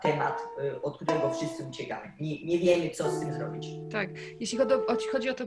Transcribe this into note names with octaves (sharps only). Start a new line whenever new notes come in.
A#4
E4
D#3 F4 F#4 A4
A4